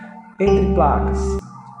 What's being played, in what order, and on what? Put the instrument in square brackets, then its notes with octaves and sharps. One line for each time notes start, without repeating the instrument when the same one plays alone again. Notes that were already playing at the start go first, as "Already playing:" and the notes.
[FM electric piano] C#2 G3 G4